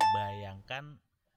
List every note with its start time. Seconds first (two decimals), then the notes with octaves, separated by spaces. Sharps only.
0.01 A5